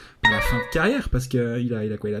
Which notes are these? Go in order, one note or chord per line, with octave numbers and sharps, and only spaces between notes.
A#5
C#5
D5
B4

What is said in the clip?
pas la fin de carrière, parce que euh, il a, il a quoi, il a